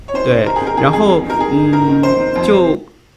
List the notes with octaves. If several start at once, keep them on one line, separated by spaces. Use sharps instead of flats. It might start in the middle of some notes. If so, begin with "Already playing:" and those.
C#5
D#3 C5
G#2
G#2 A#4
G#4
D#3
A#4
D#3 G#4
F2 G#4
F2
D#3 A#4
D#3 G#4
G#2
G#2 A#4
D#3
F2 C5
D#3
F2
C3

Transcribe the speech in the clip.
对，然后嗯，就